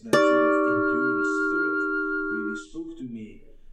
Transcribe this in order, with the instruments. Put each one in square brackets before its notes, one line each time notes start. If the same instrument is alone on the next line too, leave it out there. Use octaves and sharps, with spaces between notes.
[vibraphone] D#4 G4 C#6 [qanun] D5 [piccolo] F6